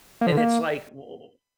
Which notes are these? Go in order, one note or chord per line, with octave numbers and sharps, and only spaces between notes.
A#3
F3
D3
A#3